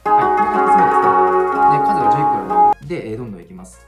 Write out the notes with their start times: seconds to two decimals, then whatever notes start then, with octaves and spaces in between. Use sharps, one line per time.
0.05 G#3 D#4 G#4
0.21 F#4
0.37 G#4
0.54 G#3 C#4 F#4
0.67 G#4
0.78 F#4 A#4
0.91 G#4 C#5
1.03 F#3 C#4 F#4 A#4
1.27 G#4
1.52 G#3 C#4
2.00 G#3 D#4
2.49 G#3 D#4 G#4